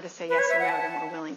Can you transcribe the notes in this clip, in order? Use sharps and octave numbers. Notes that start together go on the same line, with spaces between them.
B4
C#5
E5
F#5
A5